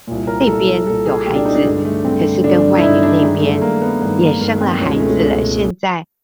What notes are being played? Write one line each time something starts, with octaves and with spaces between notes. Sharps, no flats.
C2 A#2
A#4
C2 A#2 A4
C2 A#2 A4
G#4
C2 A#2 G4
D4
D#4
D4
G2 D3 G#3
A3
G2 D3 C4
G2 D3 D4
E4
G2 D3 D#4
D4
G2 D#3 G#3
A3
G2 D#3 A#3
B3
G2 D#3 B3
A#3
G2 D#3 A#3
C4
C#2 B2 C#4
G#3
A3
G#3
C#2 B2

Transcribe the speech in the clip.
这边有孩子，可是跟外女那边也生了孩子了。现在